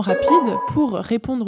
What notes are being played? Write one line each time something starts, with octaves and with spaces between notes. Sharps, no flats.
C#5
B5